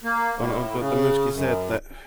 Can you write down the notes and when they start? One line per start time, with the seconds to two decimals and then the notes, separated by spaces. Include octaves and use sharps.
0.04 A#3
0.39 A2
0.79 C#3
1.33 F#2